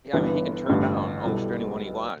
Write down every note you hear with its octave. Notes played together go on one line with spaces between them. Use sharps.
G1 G2 E3 B3
A1 G2 D3 A3 G4
B1 B2 G3 E4 A4